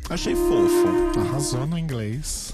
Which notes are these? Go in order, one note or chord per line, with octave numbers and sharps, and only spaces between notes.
D#4 F4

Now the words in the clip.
Achei fofo. Arrasou no inglês.